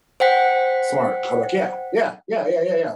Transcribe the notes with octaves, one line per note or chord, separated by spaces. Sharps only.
C5 F#5 G5 B6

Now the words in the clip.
Smart. I'm like, yeah, yeah, yeah, yeah, yeah, yeah.